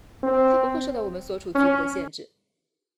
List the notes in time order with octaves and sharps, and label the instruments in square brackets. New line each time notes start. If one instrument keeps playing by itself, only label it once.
[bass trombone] C4
C#4